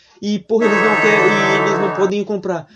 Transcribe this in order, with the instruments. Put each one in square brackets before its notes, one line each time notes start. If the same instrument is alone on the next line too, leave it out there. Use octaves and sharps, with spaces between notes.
[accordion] D3 E3 D#4 [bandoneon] A4 C#5 E5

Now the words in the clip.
E, porra, eles não querem. E eles não podem ir comprar.